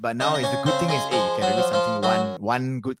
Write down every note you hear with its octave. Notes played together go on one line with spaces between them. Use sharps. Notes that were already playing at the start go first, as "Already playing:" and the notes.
C#3 D#4 D#5
D#5
C#4 C#5
C#3 C4 C5
G#3 G#4
F3 G#3 G#4
F#3 F#4
F3
F3 F4
F#2 F#3 F#4